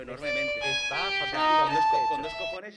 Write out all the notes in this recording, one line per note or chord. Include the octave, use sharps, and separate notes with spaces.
D5
G#5
G4
D#4
A5
E5